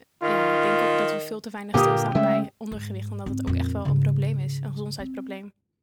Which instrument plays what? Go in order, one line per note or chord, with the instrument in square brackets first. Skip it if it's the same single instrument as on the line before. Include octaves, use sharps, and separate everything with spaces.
[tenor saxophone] D#3 [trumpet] F4
[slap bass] G2 A#2 D3 [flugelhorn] A#3 [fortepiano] G4 D#6
[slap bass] C#3 G#3 A3 [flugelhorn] E5
[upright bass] G#2
G#2 C4
F2 A#2
G#2 C#3
C4